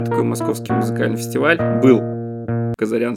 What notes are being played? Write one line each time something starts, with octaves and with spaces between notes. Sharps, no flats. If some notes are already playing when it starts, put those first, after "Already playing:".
Already playing: A#2
A#4
E4
A#2 F#4
A#2 D#5
A#2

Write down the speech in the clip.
такой московский музыкальный фестиваль. Был. Казарян